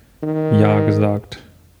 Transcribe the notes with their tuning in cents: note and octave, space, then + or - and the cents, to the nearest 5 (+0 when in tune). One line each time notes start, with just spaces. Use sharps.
D#3 +5